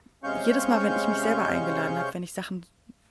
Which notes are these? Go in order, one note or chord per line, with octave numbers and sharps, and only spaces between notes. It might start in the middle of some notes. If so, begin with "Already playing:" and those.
C3 G#3 C#4 F5 C#6 G6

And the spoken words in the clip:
jedes Mal, wenn ich mich selber eingeladen habe, wenn ich Sachen